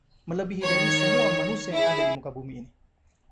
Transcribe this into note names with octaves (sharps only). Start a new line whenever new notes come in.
D#3 C#5
E4 G#4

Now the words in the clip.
melebihi dari semua manusia yang ada di muka bumi ini.